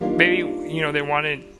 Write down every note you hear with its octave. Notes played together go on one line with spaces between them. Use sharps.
G3 A#3 D4 D#4 F4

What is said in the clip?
maybe you know they wanted